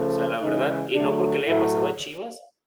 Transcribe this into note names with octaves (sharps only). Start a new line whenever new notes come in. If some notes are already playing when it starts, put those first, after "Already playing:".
Already playing: C#3 F3 A3
C#3 E3 G#3 D#4
D3 F#3 A3 D4
A2 F#3 A3 E4